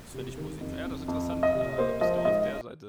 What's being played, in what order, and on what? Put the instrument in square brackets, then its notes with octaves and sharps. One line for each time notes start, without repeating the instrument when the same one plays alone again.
[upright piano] C3
D#3
F2
F2
F2
F2
D#5
C3
A#3 C5
F3 D#5
G#2 D#5